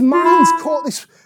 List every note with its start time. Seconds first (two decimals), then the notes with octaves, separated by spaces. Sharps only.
0.13 F4
0.25 E4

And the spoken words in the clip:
mind's caught this